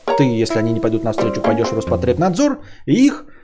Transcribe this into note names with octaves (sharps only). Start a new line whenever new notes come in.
A#4 C#5 A#5
E4
G3 C4
A#3 C#4
C4
F2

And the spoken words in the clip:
ты, если они не пойдут навстречу, пойдешь в Роспотребнадзор, и их